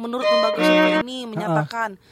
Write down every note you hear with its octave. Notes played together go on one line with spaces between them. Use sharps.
D#5 C6
F#3 D#4